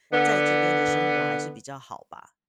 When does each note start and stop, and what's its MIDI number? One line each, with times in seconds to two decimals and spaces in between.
0.12 1.51 50
0.12 1.51 59